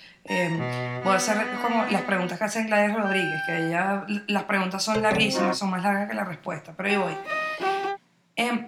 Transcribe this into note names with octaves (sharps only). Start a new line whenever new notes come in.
A#5
B2
B3
G5
A4 C5
F#2 D3 C4
D#4 F4 F#4
G4
D#5
G4